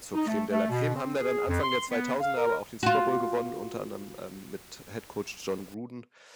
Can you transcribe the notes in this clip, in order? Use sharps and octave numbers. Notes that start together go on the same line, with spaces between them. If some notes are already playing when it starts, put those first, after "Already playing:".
D#4
A3
A3
B2
C4
G#4
F2
C6
B3
F5
A#4
F4 F#4